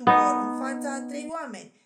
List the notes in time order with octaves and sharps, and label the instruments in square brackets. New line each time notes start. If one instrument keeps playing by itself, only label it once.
[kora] B3 D#4